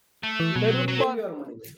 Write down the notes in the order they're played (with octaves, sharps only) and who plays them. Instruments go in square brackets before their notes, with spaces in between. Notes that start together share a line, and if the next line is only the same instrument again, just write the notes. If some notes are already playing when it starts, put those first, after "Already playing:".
[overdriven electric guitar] A3
[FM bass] E3
[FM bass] B2 [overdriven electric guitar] F#3
[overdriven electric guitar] F#3